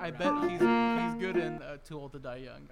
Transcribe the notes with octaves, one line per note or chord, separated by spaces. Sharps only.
D4
F4
A#3 F4
F4